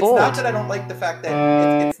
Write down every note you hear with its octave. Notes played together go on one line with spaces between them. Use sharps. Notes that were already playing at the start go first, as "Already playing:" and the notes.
B2
D3